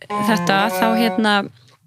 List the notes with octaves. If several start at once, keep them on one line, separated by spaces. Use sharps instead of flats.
G#3
F3
D#3
F#3
F#3